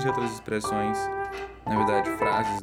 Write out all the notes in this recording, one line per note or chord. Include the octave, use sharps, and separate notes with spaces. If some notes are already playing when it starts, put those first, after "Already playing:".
Already playing: G4
B5
G4 D6
A5
G4 B5
G4
E4
A4 B5
A5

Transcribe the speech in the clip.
de outras expressões, na verdade frases